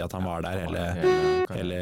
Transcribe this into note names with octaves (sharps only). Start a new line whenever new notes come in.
F#4